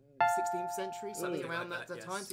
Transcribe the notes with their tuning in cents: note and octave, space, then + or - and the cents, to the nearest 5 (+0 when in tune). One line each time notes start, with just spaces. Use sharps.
F5 +0 A5 -5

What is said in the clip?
16th century, something Something around like that, that, that time, yes.